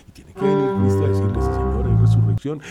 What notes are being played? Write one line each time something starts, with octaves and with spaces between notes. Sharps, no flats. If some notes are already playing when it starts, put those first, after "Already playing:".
G3
G2
C2
A1